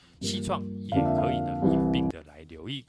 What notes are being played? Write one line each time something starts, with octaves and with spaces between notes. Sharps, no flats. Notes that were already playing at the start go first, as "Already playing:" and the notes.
G2 F3 A#3
F2 D3 F3 A#3 D4 F5
E5
F5
C2 C3 E3